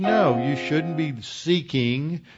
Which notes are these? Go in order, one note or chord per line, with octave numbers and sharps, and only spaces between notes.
C4 F4 G#4 D#5 F5 F#5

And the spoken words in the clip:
no. You shouldn't be seeking